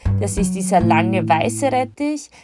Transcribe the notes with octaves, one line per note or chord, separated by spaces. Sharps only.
G2
F#3
A2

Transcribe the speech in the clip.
Das ist dieser lange weiße Rettich.